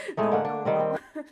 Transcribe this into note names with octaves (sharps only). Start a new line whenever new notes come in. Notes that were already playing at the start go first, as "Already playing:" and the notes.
A2 G#3 A3 D#4
D3 A#3 D4 F#5
D4
D#3 G3 C4
C4